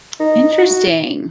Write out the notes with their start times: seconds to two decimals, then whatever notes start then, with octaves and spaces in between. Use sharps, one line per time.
0.20 D#4
0.53 D#4
0.63 F#4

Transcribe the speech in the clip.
Interesting.